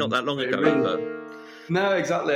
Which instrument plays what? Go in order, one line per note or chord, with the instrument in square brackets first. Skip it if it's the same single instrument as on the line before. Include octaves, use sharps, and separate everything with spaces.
[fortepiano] D#3 A#3 [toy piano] A4 A#4 E5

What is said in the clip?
not that long ago really, either. No, exactly.